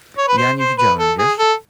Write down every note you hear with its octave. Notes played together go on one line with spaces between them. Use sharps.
C#5
B4
C5
C5
B4
A4
G#4
A4